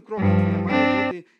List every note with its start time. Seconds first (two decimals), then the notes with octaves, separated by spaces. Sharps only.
0.17 G2 F3
0.69 C4 D4